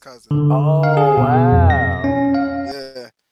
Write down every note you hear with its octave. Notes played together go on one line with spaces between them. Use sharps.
D3
F5
G#4
B2
F2
A#6
C#4
F5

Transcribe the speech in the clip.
cousin. oh wow. Yeah.